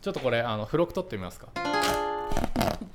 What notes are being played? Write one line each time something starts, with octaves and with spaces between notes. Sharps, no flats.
F4
D4
G#4
D4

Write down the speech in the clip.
ちょっとこれ、あの、付録取ってみますか。